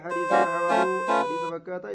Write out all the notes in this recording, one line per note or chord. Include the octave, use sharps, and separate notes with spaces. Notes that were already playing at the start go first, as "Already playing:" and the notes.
C5
G3 A#3 C#4 F#4
A3 C#4 F4
A3 C#4 F4 B4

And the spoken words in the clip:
حديث نحوه حديث فكاتا